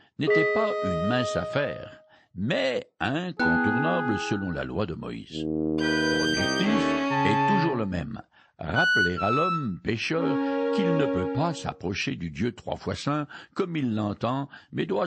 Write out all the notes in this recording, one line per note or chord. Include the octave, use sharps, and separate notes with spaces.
G#4 D#5 B6
B3 E4 G#4 G5 A5 F#6
D#2
C3 B4 G6
C2 D#4 G4
D#2 D3 A3 C#4
C#3 G#4 G5 A5
F#6
E6
C#4 A#4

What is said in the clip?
n'étaient pas une mince affaire, mais incontournables selon la loi de Moïse. Leur objectif est toujours le même, rappeler à l'homme pécheur qu'il ne peut pas s'approcher du Dieu trois fois saint comme il l'entend, mais doit